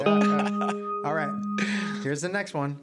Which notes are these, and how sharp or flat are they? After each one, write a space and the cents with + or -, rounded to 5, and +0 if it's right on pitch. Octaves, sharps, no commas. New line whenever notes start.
G#3 -25 D#6 +0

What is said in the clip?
Yeah, yeah. All right. Here's the next one.